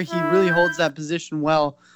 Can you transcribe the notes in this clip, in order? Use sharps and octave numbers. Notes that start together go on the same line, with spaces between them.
E4
G6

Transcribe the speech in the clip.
He really holds that position well.